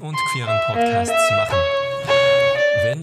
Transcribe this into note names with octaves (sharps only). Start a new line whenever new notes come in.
C6
E5
A#3
E5
C#5
C#5
D5